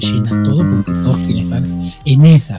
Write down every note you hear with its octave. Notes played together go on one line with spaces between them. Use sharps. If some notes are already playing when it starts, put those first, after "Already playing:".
G#2
G#2
G2
F2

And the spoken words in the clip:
llena todo porque todos quieren estar en esa